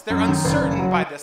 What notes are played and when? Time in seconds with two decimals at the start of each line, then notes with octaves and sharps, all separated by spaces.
0.10 F#2
0.28 D#3
0.45 F#1
0.61 F#1
0.79 F#3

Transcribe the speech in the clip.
They're uncertain by this.